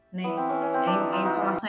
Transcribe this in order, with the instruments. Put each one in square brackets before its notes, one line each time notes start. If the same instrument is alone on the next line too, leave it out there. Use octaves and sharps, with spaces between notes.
[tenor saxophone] E3 [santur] B3
[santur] C4
C#4
C#4
C4
D4
D#4
D#4 F4
D#4 F4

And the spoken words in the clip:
né? A informação